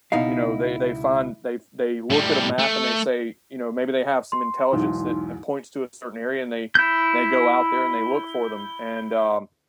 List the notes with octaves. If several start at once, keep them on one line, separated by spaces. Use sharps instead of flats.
C#2 B2 D#4 E4 F5
A2 G3
A3
C6
B1 E2 G#2
E4 G6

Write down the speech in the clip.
you know, they they find they they look at a map and they say, you know, maybe they have some intelligence that, that points to a certain area and they they go out there and they look for them and. Um,